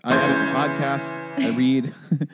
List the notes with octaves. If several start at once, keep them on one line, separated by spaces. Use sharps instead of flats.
C#3 E3 C6 G6 G#6